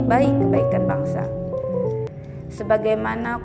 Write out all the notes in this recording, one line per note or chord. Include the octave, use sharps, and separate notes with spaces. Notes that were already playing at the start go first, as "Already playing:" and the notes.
Already playing: A#2 C4
F#3 B3
A#2 C#4
F3 G4
B2 C#5
F#3
C#3
F3
C3
F3
B2 C5
C5
F#3
B4
B2 A4